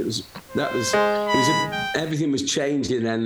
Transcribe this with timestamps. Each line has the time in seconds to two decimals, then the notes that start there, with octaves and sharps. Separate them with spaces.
0.50 C5
0.93 G#3
1.28 B5
1.72 G5